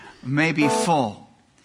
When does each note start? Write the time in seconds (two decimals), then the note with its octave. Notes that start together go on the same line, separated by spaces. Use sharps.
0.62 A3 B3 A5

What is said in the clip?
may be full.